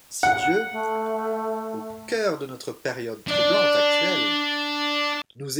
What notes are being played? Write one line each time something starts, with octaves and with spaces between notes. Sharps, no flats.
F#5
A3
D4 D5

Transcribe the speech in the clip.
si Dieu, au cœur de notre période troublante actuelle, nous